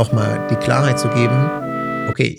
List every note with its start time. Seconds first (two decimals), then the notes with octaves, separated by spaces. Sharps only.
0.10 D3 G3 B3 D5
1.59 C3 E3 A3 E5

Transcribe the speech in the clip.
auch mal die Klarheit zu geben, okay,